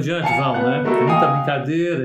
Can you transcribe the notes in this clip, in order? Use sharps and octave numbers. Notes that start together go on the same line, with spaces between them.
F5 G#5 A5 C#7
B3 F#5 F#6
A3 A#3 E4 F#4 A4
D#5 F5 G5 G#5 D#6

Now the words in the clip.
adiante, vamos, né? É muita brincadeira,